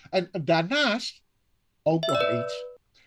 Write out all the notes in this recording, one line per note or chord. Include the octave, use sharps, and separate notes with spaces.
E5
E6
D5
B4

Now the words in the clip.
En daarnaast ook nog iets.